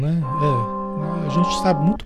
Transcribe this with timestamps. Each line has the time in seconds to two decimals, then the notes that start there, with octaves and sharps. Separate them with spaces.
0.21 G2 C4 A5 C6
0.99 G3 E4 F4
1.27 F#2 G3 C#4 C6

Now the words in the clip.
né? É, a gente sabe muito